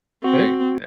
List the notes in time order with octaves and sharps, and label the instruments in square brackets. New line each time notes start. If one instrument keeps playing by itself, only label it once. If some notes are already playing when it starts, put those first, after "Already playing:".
[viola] C4 [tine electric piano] F#4